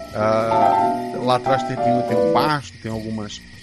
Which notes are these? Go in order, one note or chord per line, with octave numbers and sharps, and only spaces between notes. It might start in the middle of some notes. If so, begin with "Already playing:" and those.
Already playing: E5
B2
B2 F5 A5
E5 G5
F5 A5
B2
B2
B2 E5 G5
B2 D5 F5
A2 B4 D5
E3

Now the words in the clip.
ah, lá atrás tem, tem, tem um pasto, tem algumas